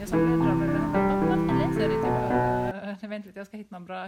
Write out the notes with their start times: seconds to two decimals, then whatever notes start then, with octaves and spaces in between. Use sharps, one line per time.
0.13 E3
0.41 C3
0.68 D4
0.94 G3
1.22 E3
1.49 C3
1.76 A3
2.03 B2
2.30 B2